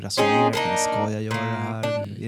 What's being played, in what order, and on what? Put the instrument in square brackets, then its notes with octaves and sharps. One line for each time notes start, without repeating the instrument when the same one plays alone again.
[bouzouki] C4 C#4 D#4 G#4
A#3 D4 D#4
A#2 A#3
D4